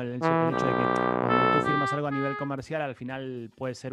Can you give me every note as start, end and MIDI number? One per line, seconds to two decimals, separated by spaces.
0.22 0.51 52
0.52 1.81 35
0.52 1.19 67
1.29 1.60 69
1.65 1.94 67
2.11 2.45 68